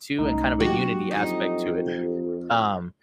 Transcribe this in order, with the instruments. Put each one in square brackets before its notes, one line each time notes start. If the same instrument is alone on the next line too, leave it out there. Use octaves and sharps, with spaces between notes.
[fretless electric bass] C2 A3 C#4 [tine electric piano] D#4
[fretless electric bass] F#3 A#3 D4 [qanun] F#4 [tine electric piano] G4
[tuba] F2 [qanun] D#4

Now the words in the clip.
too, and kind of a unity aspect to it. Um,